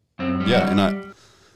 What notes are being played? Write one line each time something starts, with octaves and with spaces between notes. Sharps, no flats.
F#2 C4
G3
F#3 F#4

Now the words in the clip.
Yeah, and I